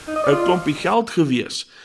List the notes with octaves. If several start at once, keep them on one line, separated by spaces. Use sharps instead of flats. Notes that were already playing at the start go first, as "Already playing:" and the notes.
D#4
D#5
D5
F4